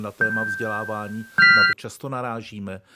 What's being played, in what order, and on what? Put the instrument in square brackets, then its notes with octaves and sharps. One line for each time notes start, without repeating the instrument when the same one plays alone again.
[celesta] G6
[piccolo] F6 [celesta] G6 B6